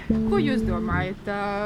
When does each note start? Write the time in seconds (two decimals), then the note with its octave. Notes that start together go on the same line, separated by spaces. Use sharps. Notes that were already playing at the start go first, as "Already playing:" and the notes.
0.09 D2 A3
0.37 C3
0.63 G1
0.90 F2 D3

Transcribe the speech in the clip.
Ko jūs domājat?